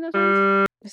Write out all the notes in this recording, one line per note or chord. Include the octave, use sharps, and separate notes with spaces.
G3